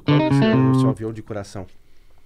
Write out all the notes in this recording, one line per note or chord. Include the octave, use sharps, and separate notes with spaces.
D3
D#4
C#3
A3
C3